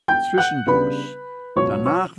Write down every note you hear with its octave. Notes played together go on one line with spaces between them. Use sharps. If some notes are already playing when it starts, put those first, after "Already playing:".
G5 G6
F#5 F#6
C#3 G3 B3 D4 B4 B5
C#2 B2 F#3 C#5 C#6
C#5 C#6